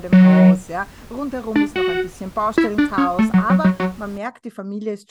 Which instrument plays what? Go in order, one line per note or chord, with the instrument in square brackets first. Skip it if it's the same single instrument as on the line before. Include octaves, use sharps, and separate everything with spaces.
[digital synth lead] F#3
D4
F#4
E4
D4
C#4
A3
F#3
F#3
F#3
F#3